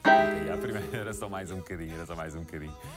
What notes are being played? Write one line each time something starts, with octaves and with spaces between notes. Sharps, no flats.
G#3 D#4 E4 G4 E5